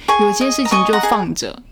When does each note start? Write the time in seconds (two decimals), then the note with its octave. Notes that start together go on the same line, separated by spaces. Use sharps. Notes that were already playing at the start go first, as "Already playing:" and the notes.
0.08 G#4 G#5 C#6
0.41 D#5
0.65 A#5
0.71 D#5 G#5 C#6
0.93 F#5 A#5
1.03 G#4